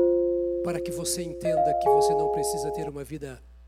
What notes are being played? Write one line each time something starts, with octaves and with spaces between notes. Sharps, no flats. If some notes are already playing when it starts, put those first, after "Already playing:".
Already playing: F4 C5
D#5
F5
G#4 G#5